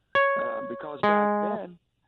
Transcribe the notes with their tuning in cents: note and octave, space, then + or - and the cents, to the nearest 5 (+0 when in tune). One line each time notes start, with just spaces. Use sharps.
C#5 +0
G#3 -5